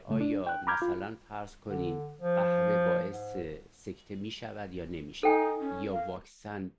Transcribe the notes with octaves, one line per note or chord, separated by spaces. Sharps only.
G2 C#3 A3
D4
G5 F#6
A#5 B5 D6 F6 G6 G#6
F4
D3
F3
G#2
D#4 A4 G5 G#5
C#4
F5